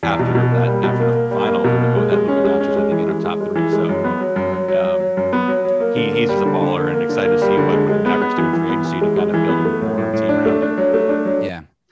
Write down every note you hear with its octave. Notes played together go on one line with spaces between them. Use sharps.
E2
B2
B2
A#3
G3
B2
A#3
A#3
G3
A#3
B2
A#3
G#3
G#3
C#4
G#3
C#4
G#3
E3
G#3
G#3
G#3
E3
G#3
F#2
B3
F#3
F#2
F#3
F#3
F#3
F#3
F#2
B3
F#3
F#3
A#3
D3
A#3
G3
D3
D3
A#3
A#3
D3
A#3
G3
D3
G#3
G#3
B3
B3
E3
E3
B3
E3
G#3
G#3
E3
B3
A3
A2
A2
A2
D4
A3
D4
F#3
A3
D4
F#3